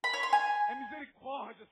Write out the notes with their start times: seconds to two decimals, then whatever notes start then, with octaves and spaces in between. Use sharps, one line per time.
0.04 B5
0.13 C#5
0.23 C6
0.33 G#5